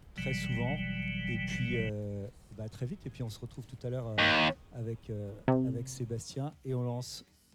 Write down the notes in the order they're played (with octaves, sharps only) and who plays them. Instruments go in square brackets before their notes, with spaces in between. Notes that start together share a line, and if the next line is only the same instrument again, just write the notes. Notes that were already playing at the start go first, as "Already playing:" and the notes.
[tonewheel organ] G1 B2 E3 F#3 G3
[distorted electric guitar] D#2
[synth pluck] C3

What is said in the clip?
très souvent. Et puis, euh, bah, très vite. Et puis, on se retrouve tout à l'heure euh, avec, euh, avec Sébastien et on lance